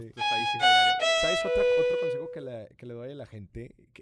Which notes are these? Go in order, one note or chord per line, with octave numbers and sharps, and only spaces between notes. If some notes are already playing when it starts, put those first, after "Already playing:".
G#5
F#5
E5
B4